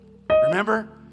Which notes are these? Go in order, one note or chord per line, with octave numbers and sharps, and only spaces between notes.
D#5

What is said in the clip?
Remember?